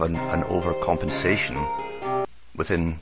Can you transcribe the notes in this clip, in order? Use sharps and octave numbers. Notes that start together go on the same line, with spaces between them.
C3 D#3 G3 C5
C5
C#3 F3 G#3
A#4
G#4
C3 G3 G4